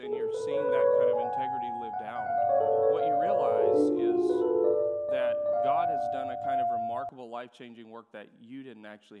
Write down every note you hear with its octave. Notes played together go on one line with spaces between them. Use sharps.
G#4
A4
B4
C#5
B4
B4
C#5
D5
G#5
F#5
G#5
F#5
F#5
F#5
F5
D5
C#5
A4
B4
C#5
F5
D5
B4
C#5
A4
A4
G#4
F#4
D4
F4
F4
F#4
G#4
B4
A4
D5
D5
D5
F5
F5
F#5
D5
F5